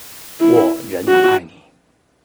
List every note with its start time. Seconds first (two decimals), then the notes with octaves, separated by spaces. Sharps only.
0.40 E4
1.08 F#4